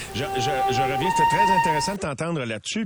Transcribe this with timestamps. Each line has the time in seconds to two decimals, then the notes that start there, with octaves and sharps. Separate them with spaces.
0.12 G4
1.04 A#5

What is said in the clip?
Je, je, je reviens, c'était très intéressant de t'entendre là-dessus.